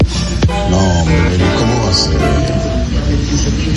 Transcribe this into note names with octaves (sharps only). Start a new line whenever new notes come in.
G1 F3 D5
F3 G3 B4 G6
B1 E2 B2 E3 D4 A#4
G3 A3 C#4 D4 E4 G4
F4 E5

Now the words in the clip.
No, hombre, ¿y cómo va a ser?